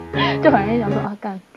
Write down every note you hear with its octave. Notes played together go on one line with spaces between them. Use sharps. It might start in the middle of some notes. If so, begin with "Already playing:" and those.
Already playing: E2
C#3 G#3 C#4
E2
C#3 G#3 C#4